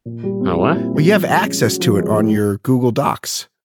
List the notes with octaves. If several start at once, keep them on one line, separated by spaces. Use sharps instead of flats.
A#2
G3
C4
E4
A#2
G3
F3
G#3
C#4
F#4
F3
G#3
A2